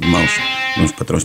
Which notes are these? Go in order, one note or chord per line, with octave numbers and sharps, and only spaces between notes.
C4
G#3
G#3
C4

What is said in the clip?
de, mãos de uns patrões